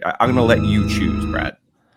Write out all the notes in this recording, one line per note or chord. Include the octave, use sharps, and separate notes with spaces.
G#1 D#2 G#2 E3 D#6 E6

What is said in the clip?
I, am going to let you choose, Brad.